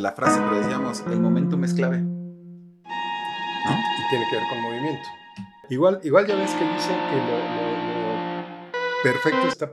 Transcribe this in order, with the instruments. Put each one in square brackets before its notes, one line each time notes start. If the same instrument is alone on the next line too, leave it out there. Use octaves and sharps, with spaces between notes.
[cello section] G#3 B4 [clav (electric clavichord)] B3 D#4
[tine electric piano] F3
[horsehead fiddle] G#5 A#5
[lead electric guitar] F3 D4 [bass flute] D#4
[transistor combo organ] B4
C4